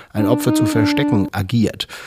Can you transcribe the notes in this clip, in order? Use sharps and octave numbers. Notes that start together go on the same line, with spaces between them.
D4
D#4
D4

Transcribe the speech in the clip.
ein Opfer zu verstecken, agiert.